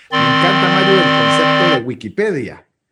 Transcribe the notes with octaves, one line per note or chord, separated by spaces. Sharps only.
D#3 C4 D5 C6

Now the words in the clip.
Me encanta, Mario, el concepto de Wikipedia